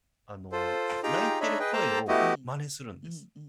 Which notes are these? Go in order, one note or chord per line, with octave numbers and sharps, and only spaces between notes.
F4 A4 C5
D#4 F4 G4 G#4 G5 A#5
D4 D#4 C#5 D#5 E5 B5
G#4 B4 D#5 G5
A#3 A4 C5 G5 A5 A#5
A3 B3 E4 F#4 G4 D#5